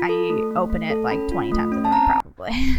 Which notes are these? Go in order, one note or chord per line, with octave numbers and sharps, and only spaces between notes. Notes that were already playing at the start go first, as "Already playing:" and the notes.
Already playing: F4
A4
A3
A3
A3
A4
C#4 B5
F4
A3
C#4
A5
C4 A#5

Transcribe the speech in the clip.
I open it like 20 times a day, probably.